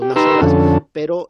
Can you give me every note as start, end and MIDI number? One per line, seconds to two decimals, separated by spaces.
0.02 0.13 67
0.16 0.41 63
0.16 0.41 67
0.16 0.41 71
0.16 0.41 82
0.16 0.41 84
0.16 0.41 88
0.42 0.78 41
0.42 0.78 50
0.42 0.78 61
0.42 0.78 69